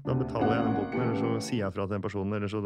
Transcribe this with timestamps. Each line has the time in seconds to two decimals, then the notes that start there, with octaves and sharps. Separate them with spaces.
0.05 D2 C3 D4
0.39 A1 C#3 A#3 C4 F#5 F#6
0.92 C#3 E3 A3 G4 C#7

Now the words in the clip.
Da betaler jeg den boten, eller så sier jeg fra til den personen, eller så